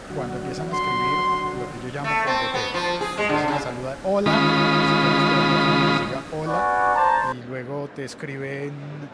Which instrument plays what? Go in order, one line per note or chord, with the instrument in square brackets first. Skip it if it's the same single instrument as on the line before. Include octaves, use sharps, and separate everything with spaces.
[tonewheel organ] D3 F#3 F#4
[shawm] C6
[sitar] A3
C4
B3
F3
G#4
G#3
D3
C#3
[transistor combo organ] D#3 G#3 C#4 F4 B5 D#6
[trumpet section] C#4 F#4 B4 D5
C5 A5 A#5